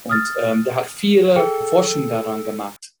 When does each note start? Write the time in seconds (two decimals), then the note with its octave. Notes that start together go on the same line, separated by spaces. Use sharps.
0.10 D#6 F6 A6
1.36 G#4 A4 G5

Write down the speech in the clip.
und ähm, der hat viele Forschung daran gemacht.